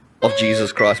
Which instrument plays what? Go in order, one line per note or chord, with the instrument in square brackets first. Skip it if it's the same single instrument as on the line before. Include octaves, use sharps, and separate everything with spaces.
[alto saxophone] C5
C#5
[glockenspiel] B6